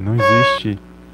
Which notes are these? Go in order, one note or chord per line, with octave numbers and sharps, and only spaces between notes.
C#5